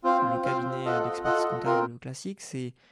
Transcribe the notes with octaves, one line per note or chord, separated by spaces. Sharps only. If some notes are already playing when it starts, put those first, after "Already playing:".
C4 F4 C5 F5
C4 F4 C5 F5
F4 A4 D#5 F#5
F4 A4 D#5 F#5
C4 F4 A#4